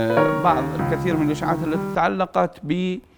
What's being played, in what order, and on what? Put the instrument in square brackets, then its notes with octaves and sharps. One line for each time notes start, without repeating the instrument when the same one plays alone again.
[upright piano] B4
D#3 A#4 C#5
D#2
C#2
C#2
D#3
G3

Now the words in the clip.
بعض الكثير من الإشاعات التي تعلقت